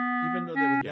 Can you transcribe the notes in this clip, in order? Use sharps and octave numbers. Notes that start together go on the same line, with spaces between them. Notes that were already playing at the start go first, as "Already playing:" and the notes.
Already playing: B3
C#4